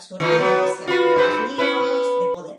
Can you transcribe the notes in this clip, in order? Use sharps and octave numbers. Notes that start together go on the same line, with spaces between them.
D#3 D#4 F4
F#3 B3
F4 F#4 B4
G2 B4 C5
C#4 E4 B4
B3